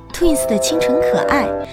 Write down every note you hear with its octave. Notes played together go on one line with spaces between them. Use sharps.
C3
B2
G2